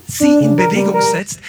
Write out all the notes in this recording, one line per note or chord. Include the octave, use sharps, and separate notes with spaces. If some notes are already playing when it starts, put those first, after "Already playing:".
D4
C#3
A#4
G3
A#4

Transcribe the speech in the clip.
sie in Bewegung setzt.